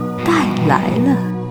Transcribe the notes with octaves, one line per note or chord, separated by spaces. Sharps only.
G2 B2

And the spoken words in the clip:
带来了。